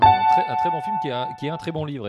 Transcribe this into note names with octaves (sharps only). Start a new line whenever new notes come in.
F#5 A5